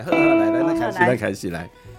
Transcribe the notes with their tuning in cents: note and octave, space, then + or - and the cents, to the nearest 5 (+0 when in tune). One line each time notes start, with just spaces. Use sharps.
E4 +5